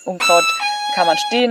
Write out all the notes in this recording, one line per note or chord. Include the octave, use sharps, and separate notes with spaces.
E6
G#5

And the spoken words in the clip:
Unkraut kann man stehen